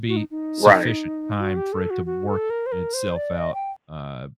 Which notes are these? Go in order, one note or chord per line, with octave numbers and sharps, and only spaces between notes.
F#4
D#4
D#4
F#4
G4
A4
F#4
F#4
A4
A#4
C5
A#4
C5
D5
D#5
G5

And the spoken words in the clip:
be Right. sufficient time for it to work itself out uh,